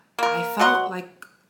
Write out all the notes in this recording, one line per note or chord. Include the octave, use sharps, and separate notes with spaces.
A#3 A#4
B2 F#3 F#5 C6